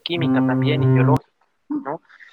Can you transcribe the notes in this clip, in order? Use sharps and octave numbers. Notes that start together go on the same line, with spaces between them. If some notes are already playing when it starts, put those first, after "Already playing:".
C3
C3